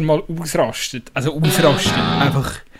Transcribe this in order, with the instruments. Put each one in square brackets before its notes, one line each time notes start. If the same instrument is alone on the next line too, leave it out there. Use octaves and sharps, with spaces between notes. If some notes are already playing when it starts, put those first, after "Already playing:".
[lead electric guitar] F#3 G3
[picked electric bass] A1 A2 G3 [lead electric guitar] E2